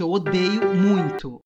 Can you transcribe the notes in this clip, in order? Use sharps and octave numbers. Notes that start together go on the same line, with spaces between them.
G3 G4
G3 G4
F#4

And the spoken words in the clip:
Eu odeio muito.